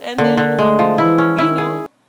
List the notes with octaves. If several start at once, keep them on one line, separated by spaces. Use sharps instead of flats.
D3 A#3
D3
G#3 A3
F3
E3 E4
C#4
D#3 E4
G#4